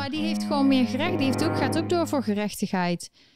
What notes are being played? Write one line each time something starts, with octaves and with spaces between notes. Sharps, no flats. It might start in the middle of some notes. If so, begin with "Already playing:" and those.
G#2
F#1 B2 D#3